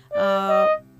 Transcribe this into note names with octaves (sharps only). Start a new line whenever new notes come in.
D5
D#5